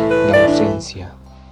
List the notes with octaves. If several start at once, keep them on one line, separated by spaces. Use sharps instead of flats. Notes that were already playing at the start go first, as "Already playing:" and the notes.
Already playing: A2 E3 A3
B4
A2 E3 A3 D5
D4